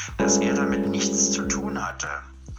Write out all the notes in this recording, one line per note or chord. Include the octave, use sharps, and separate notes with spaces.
G3 G#3 C#4 F4 A4 B4